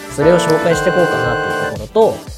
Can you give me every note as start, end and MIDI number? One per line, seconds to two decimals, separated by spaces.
0.21 0.67 58
0.21 0.67 64
0.21 0.67 69
0.21 0.67 71
0.21 0.67 74
0.70 1.69 50
0.70 1.69 51
0.70 1.69 72
0.70 1.69 90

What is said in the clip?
それを紹介していこうかなっていうところと